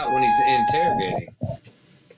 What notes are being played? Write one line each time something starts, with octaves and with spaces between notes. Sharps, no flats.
G#5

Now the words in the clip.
out when he's interrogating, Oh,